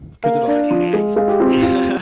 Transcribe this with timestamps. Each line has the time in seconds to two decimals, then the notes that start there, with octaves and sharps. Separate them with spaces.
0.24 A#3 F5
0.48 D4
0.70 F3
0.93 G#3
1.16 G#3 F5
1.28 G4
1.40 C4 F4
1.51 G4
1.62 C4 F4